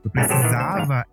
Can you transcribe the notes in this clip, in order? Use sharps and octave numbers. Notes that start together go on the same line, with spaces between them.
G#2 B2 G3 A3 B3 C#4
A1 C#3 F#3 G4 A4 C5
D#3 E3 B3
D2 C5
D#2 G#2 F5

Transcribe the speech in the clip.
Eu precisava